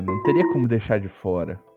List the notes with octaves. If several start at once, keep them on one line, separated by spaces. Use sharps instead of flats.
F#4
F4
E4